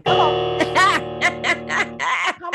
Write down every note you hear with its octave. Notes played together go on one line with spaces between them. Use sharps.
D#2 A#2 D#4 F#4